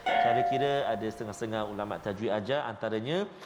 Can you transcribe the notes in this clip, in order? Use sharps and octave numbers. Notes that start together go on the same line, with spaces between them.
C#5 D5 F5 F#5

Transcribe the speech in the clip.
cara kira ada setengah-setengah ulama tajwid ajar antaranya